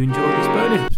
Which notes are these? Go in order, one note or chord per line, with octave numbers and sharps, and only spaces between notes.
C#3 F#3 A#3 D#4 G4
F#4